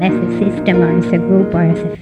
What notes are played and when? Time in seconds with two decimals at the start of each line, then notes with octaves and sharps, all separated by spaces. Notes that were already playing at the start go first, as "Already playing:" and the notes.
Already playing: D#4
0.09 A#2
0.25 F3
0.42 A#2
0.57 A#2
0.73 A#3 F4 A#4
0.89 A#2
1.06 A#3
1.22 A#3
1.39 G#3
1.54 G#3
1.71 G#3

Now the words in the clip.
as a system or as a group or as a